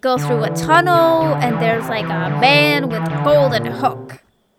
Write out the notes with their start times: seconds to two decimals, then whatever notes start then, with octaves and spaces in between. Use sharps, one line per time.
0.16 D3
0.42 E3
0.68 D3
0.94 C3
1.21 D3
1.46 E3
1.73 C3
2.00 E3
2.26 D3
2.41 E3
2.51 D3
2.71 E3
2.90 E3
3.10 D3
3.30 D3
3.50 A#2
3.70 C3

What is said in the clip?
go through a tunnel and there's like a man with a golden hook.